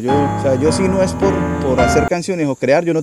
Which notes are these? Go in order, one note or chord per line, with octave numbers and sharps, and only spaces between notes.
G#1 G#2 F3 G#5
F1 E2 B2
E2 D3 F3
E1 D2 C3 F5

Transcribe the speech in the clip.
Yo, o sea, yo si no es por, por hacer canciones o crear, yo no